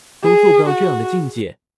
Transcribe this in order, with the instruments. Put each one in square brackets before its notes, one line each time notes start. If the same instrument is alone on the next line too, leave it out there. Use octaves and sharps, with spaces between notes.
[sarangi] G#4
F#4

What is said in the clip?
都做不到这样的境界。